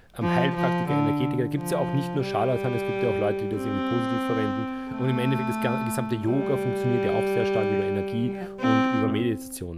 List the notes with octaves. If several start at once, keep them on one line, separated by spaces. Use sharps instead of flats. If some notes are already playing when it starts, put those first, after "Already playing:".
F3
F3
D3
F3
G3
C4
A3
G3
C4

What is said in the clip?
ähm, Heilpraktiker, Energetiker. Da gibt es ja auch nicht nur Scharlatan, es gibt ja auch Leute, die das irgendwie positiv verwenden. Und im Endeffekt, das gesamte Yoga funktioniert ja auch sehr stark über Energie ja. und über Meditation.